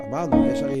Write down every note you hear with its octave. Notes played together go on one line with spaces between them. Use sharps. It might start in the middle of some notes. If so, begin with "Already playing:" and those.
Already playing: C#4
D#2 D#3 A#3 C#4 D#4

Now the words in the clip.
אמרנו, יש הרי